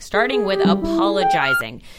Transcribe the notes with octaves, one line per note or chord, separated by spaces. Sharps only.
G#4
G#4
G4
G3
E4
G#4
G5
F6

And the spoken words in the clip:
Starting with apologizing.